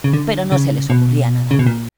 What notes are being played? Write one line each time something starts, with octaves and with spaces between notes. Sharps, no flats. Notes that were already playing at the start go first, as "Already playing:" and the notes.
C#3
D3
C#3
B2
C#3
B2
A#2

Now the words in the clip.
pero no se les ocurría nada.